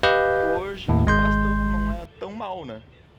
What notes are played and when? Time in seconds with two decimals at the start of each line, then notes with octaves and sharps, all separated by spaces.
0.03 G4 B4 D#5 F5 G6
0.88 D#2 A2
1.06 G#1 G#3 C6 G6